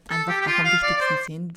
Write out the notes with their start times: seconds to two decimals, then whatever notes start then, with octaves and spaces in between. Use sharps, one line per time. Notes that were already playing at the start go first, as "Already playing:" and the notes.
0.10 A4
0.29 G4
0.41 G4
0.47 F4
0.64 F5
0.83 D5
0.96 D5
1.00 C5